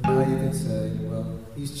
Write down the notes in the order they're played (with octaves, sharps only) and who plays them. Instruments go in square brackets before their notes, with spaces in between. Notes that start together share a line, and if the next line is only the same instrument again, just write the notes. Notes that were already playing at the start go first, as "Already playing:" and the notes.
[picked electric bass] E3 G#3 C4 [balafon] G4 G#5